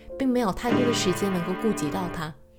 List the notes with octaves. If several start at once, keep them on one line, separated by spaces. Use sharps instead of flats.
A2 D3 G3 G#3